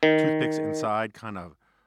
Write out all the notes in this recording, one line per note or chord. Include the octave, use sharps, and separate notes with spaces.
D#3